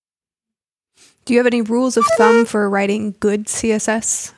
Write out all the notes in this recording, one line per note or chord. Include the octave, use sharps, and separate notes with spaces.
D6
E5
A#4